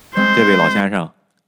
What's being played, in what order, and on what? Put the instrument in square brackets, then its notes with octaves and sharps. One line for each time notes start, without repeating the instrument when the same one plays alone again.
[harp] G#3 C4 [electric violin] C5